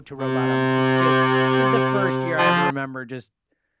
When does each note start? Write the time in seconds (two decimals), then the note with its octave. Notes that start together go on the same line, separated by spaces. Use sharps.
0.18 C3
2.39 F3